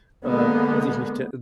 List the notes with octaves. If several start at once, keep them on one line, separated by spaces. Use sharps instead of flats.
D3 G#3 A#3 B3